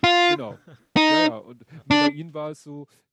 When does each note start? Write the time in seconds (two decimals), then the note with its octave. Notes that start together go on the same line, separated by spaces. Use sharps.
0.04 F4
0.97 D#4
1.91 D4